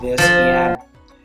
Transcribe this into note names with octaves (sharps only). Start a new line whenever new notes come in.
F3